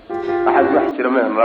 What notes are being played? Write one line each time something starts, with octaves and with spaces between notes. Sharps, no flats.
F4 G4
F4 G4
F4 G4
E4 F#4
F4 G4
E4 F#4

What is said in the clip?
Waxaasi wax jira mehe